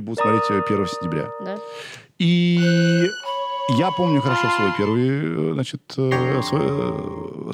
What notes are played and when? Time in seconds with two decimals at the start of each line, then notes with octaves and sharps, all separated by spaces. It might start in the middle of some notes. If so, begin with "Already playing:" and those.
0.17 A#4 D5 A#5 D#6
2.61 C5 F#6
3.25 C#5 B5
4.27 F4 A5 C6
6.11 F2 D3 G4 C#5 A#5 C6